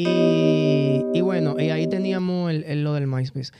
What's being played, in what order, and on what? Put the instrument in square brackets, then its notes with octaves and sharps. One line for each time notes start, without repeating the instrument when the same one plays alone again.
[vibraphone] B3 D#4 G4 C#5 D#5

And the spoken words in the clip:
Y, y bueno, y ahí teníamos el, el- lo del MySpace.